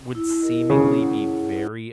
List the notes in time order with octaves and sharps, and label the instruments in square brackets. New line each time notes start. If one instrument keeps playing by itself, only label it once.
[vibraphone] E4
G4 A#4 D#5
[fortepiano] C#3 [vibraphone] E4
[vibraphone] G#4 C#5 F#5